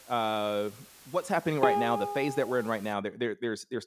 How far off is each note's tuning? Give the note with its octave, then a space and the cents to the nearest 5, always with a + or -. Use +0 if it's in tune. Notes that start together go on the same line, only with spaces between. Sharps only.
G#4 -30